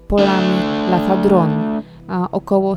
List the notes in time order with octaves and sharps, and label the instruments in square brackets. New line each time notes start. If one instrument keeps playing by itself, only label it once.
[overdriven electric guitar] A3 D4